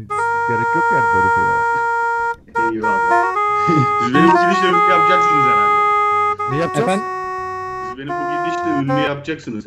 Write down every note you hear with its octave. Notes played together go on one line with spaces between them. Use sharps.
G#4
A#4
A#4
A#4
F4
F#4
G#4
F#4
D#4
F4
F#4
G#4
G#4
F#4
F4
C4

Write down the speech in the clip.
Hiç gerek yok yani böyle şeylere. Eyvallah. Siz beni bu gidişle ünlü yapacaksınız herhalde. Ne yapacağız? Efendim? Siz beni bu gidişle ünlü yapacaksınız